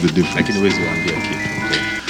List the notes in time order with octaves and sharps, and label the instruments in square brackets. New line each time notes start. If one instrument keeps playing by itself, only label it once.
[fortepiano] G2 [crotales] D#7
[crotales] A6
[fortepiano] G#2 [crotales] C7
[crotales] C7
[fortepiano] G#2 [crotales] D7
[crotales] B6
[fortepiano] A2 [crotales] F#6